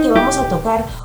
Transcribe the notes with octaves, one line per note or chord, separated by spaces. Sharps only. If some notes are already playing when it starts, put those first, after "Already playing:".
Already playing: D#4
G4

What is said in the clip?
que vamos a tocar